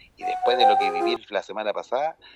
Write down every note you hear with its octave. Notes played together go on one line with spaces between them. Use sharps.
F#5
C5
G5
G#4
F4